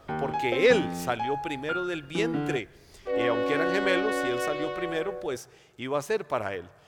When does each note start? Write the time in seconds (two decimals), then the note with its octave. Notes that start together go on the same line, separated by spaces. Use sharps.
0.08 D#2
0.34 G#5
0.52 C4
0.70 F2
1.19 G#5
1.69 F6
2.15 E3
2.34 D3
3.07 C#4 F#4 B4 D5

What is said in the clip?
porque él salió primero del vientre. y aunque eran gemelos, y él salió primero, pues iba a ser para él.